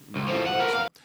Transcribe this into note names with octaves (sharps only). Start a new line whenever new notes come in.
C#2
A2 F3
F#5
A#4 B4
F5